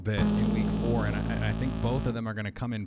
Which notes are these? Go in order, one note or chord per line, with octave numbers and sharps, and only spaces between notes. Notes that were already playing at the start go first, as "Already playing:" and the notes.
A1 G#3